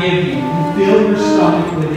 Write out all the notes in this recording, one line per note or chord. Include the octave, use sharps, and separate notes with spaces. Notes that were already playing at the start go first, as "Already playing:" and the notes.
D4
D#4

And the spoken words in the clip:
give you, and fill your stomach with